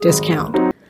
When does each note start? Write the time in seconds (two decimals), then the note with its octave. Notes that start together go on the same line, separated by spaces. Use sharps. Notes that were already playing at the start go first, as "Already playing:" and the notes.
Already playing: G#4
0.09 G#1
0.54 F#3 C4 D#4